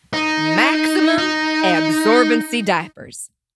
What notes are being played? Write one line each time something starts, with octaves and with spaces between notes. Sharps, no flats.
D#4
D#4